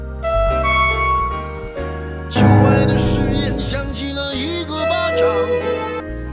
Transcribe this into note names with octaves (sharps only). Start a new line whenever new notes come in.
E5
C#6
C2 G#2 B3
E5
B4
A4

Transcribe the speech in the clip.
旧爱的誓言响起了一个巴掌，